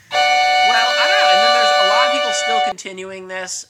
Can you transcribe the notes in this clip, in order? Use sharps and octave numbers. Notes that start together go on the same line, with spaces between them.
D5 F#5